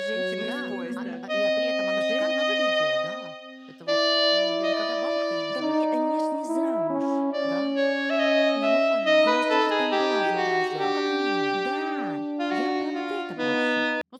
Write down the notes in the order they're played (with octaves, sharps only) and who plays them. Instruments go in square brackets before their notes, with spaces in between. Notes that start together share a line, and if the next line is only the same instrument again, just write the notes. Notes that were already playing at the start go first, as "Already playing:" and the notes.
Already playing: [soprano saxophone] C#5
[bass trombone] F#3
B3
[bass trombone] C4 [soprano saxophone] D#5
[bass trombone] E4 [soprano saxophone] D5
[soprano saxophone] D#5
D5
[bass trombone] D#4
E4
C#4
[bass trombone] C#4 [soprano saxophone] D5
[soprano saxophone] C#5
E5
D#5
E5
[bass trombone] D#4 [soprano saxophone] D#5
[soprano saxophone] B4
A4
G#4
G4
F#4
[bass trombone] D4 [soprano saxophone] G4
[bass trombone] D4
[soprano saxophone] F4
F#4
F4
[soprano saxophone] B3 [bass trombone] D#4